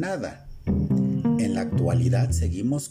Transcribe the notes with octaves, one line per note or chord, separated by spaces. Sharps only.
E1 D#2 C#3 G3
C3 G3 C4
A#3
G2 C3
B2
E2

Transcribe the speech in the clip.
nada. En la actualidad seguimos